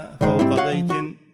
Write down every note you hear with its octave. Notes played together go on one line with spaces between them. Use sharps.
C2 G2 D#3 G#3 C5
G#2 G3 C4 E4
F#4 C#5 D#5 F5 F#5
F3
F#4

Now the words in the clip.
فوق بيت